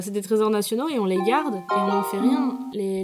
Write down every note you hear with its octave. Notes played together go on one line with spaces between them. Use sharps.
F4 G5
G4 D#5 F#5 G#5 C6 F6
A#4 G5 A#5 D#6
B3 C4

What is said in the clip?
c'est des trésors nationaux, et on les garde, et on n'en fait rien. Les,